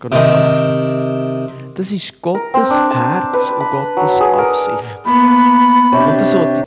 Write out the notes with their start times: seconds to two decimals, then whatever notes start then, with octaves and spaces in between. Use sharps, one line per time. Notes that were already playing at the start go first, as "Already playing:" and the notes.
0.12 C3 D#3
2.35 A#4
2.54 C4
2.70 D4
2.91 A5
3.33 B4
3.60 B5
3.97 F#3
4.21 G#4
4.38 A#4
5.05 A#3 B3 B5
5.92 C3 D4 G4 C#5